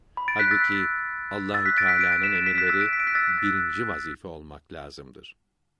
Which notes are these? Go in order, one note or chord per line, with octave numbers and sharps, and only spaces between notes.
B5
A6 D7
F#6 B6
E6 A6
E6 A6
F#6 B6
A6 D7
F#6 B6
A6 D7
A6 D7
B6 E7
A6 D7
B6 E7
F#6 B6
E6 A6
A6 D7
B6
D7
F#6 B6
E6 A6
F#6